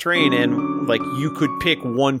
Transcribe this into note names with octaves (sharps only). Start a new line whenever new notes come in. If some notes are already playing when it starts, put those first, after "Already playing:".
D3 F#3 C#4 C#6
D6
D6
C#6